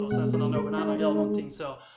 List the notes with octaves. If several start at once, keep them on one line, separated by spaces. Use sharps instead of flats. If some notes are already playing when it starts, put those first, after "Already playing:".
Already playing: G#3
B2 F#5
G#3 G#4
G#3 A#4
D#4 F#4
G#3